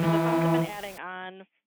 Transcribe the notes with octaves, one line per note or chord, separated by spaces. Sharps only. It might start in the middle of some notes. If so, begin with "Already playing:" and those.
Already playing: E3